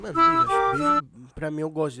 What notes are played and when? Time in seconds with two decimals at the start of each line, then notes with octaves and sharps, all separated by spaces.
0.14 E4 E6
0.46 G4 A#4 D6
0.73 F6
0.78 D4 E6